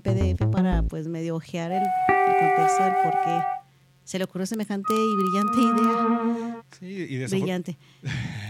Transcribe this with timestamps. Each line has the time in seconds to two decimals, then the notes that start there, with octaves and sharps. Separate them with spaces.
0.08 A#2
0.21 F2
0.41 A2
0.57 F#3
0.72 A1
1.69 F#5
2.09 G4
4.86 D#6
5.47 A#3